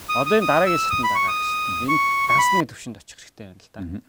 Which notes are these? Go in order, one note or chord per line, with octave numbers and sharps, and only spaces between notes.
D#6
D#6
D#6
E6
D#6
B5
C#6
D#6
C#6
C#6
B5